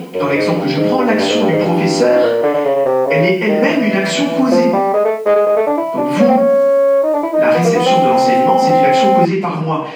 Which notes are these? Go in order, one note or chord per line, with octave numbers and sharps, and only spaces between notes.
F#2
G#2
G2
G#2
G2
G#2
G2
G#2
G2
G#2
G2
B2
A#2
D3
D3
C#3
C#3
C3
C#3
D#3
E3
F3
G3
G#3
A3
G#3
G#3
G#3
A3
D4
E4
D4
C#4
C4
C#4
D#4
D4
E4
D#4
D#4
B3
A#3
B3
C4
C4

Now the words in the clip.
dans l'exemple que je prends, l'action du professeur, elle est elle-même une action causée. Donc vous, la réception de l'enseignement, c'est une action causée par moi.